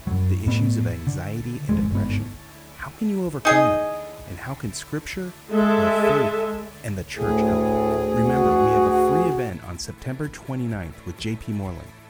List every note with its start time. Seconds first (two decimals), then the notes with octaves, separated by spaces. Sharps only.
0.07 F#2 F#3
0.47 A2 B3
1.07 D3
1.69 G#1 F2 G#3
1.91 G1 G#2 B3
3.45 D#4 G#4 D#5
5.49 G#3 A4 E5
7.16 D2 A2 G#4
8.23 F#4